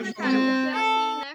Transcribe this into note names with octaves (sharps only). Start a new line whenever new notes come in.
C4
A4